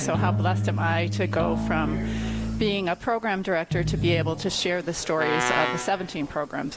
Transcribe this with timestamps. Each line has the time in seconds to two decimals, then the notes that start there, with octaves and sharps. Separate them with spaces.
0.14 G#2 G3
1.39 A1
3.71 A#1 A2 D#3
3.99 G#2 D3
5.19 B2